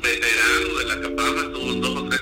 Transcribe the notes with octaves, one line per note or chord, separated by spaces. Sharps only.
D#4 F#4 A#4
D#4 F#4 A#4
C#4 F4 A4 D5
C#4 F4 A4 D5
F#3 B3 D4 F#4 A4
F#3 B3 D4 F#4 A4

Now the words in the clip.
veterano de la CAPAMA, estuvo en dos o tres